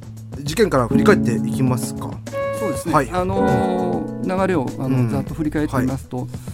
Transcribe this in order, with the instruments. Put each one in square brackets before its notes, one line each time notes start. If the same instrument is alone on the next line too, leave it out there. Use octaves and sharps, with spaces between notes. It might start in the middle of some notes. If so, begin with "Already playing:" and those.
[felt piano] A2 C#3
[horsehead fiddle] C#5
[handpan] A3 C#4 A#4 B4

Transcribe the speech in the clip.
事件から振り返っていきますか。そうですね、はい、あのー、流れをあの、うん、ざっと振り返ってみますと、はい、